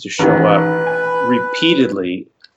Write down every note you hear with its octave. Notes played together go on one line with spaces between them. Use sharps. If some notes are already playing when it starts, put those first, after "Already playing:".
A1 D#3 B4
G#5